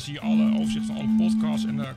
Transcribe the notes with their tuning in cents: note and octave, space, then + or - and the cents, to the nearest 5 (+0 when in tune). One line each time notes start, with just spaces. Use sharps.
A3 -15
A3 -10